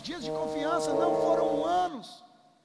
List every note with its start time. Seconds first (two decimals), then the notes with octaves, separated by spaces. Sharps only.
0.22 D#3
0.90 A2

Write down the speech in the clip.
dias de confiança, não foram anos.